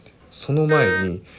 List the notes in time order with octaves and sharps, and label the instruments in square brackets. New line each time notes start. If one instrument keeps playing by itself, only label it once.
[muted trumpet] D#4 [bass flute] A#4